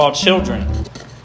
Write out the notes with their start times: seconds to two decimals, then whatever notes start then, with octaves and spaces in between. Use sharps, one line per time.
0.22 G3
0.39 D2
0.69 A2